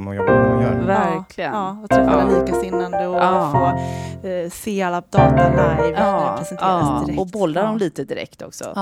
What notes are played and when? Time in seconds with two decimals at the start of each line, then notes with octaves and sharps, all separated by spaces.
0.19 A#4
0.27 C2 A#2 G4 C5
1.90 C2 C3 C5 F5
2.11 A#4 D5
2.26 A#4
2.31 G4 C5
2.51 F4 A#4
2.72 F4 A#4
2.92 D5 G5
3.13 C5 F5
3.29 A#5
3.33 D5 G5
3.53 F2 C3 F5 A#5
5.17 D2 C3 D5 G5
5.37 C5 F5
5.52 C5
5.58 A#4 D5
5.78 A#4 D5
5.99 D5 G5
6.80 D2 D3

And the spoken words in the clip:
man jobbar med det man gör. Verkligen. Ja, och träffa ja. alla likasinnande och ja. få eh, se alla data live ja. när det presenteras direkt. Och bolla dem lite direkt också.